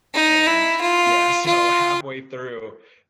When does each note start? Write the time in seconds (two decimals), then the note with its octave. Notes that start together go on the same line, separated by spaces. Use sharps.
0.14 D#4
0.47 E4
0.81 F4
1.46 F4